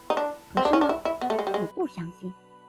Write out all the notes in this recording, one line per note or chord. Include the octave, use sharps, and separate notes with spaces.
D#4
D4
C4
D4
C#4
D4
E4
E4
B3
A3
G#3
G3
G#3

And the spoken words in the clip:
可是呢，你不相信，